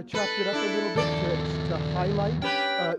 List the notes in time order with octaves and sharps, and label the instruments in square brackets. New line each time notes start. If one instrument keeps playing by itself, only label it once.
[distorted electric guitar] A4 [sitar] B4
[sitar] D4 E4
[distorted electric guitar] D#2 F3 [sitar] A4 D5
[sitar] C#4 G4 B4 [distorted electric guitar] G5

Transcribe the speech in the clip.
of chopped it up a little bit to, to highlight uh,